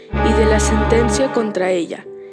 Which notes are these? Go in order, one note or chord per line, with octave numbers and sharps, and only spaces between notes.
C#2 G#3 D4 D#4